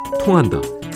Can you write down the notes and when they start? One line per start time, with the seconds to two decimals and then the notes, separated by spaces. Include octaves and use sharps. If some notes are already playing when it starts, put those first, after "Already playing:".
Already playing: B5
0.12 C#5
0.32 F4
0.52 G#4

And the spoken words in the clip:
통한다.